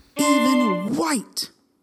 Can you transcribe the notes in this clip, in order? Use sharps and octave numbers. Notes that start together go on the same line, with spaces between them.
D4 C6